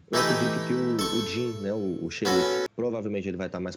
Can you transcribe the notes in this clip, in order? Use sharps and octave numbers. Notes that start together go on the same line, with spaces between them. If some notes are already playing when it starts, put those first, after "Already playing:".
E3 A3 D#4 E4 G4 D#6
A4 C#6
B3 C#4 F#4 A4